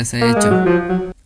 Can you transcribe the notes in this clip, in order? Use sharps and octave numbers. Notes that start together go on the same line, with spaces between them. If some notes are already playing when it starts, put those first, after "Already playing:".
A#3
G#3
F#3
F3
F#3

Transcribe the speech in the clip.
ese hecho,